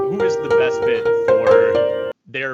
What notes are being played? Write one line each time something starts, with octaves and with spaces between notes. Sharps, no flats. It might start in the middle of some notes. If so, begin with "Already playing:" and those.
Already playing: G4
A#4
A#4
A#4
A#4
C5
C5
A#4
D5